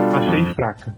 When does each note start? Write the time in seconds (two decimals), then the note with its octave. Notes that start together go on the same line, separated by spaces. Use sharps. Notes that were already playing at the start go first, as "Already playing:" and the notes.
Already playing: B2 G3 D4 F4 A4
0.27 F2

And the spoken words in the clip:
Achei fraca.